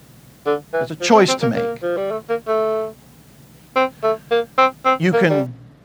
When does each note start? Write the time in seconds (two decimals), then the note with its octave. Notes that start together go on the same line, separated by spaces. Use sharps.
0.46 D3
0.73 E3
1.01 F3
1.14 C4
1.28 C4
1.42 A#3
1.56 A#3
1.82 F3
1.97 G3
2.11 A3
2.29 A#3
2.48 A3
3.76 C4
4.03 A3
4.31 A#3
4.58 C4
4.85 C4
5.13 A#3
5.30 G3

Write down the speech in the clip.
has a choice to make. You can